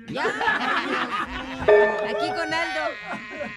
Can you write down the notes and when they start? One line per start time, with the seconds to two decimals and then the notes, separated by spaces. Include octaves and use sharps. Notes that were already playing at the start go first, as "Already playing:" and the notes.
1.68 G#4 D#5 A5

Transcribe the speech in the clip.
Ya. Aquí con Aldo.